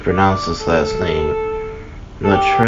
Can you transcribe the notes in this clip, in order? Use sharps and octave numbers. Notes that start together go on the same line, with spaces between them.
D5
D5
A4
A4
G4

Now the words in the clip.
pronounce this last name. I'm not sure